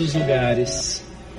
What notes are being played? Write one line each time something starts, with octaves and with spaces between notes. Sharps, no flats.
F#2 C#3 F#3 C#5 E5
C#3